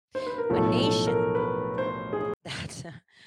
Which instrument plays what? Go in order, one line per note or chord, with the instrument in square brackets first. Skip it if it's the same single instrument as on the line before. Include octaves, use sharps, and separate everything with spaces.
[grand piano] C5
B4
A#4
B1 A2 F3 A4
A4
A#4
B4
C5
G#4